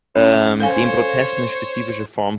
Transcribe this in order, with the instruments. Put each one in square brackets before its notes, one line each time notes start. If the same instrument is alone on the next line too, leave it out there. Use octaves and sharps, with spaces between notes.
[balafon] C#4
[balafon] A4 F5 G#5 [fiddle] C5 C#5